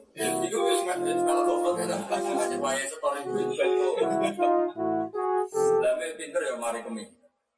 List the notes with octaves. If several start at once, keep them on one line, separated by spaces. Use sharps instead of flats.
C3 E3 G3 A#3 E4 F#4
F4 G4
C3 F3 A3 D#4 F4
A2 F3 A3
F4 G4
G#2 F3 G#3 B3
C3 D#3 G#3 B3 F#4 G#4
F#4 G#4
C#3 E3 G#3 E4 F#4
D#4 F4
A2 E3 A3 E4 F#4
F#4 G#4
E2 C3 F3 G4 A4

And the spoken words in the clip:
Bingung wis kalau goblok kan. Wae setor itu ben kok. Lah pinter ya mari kemi.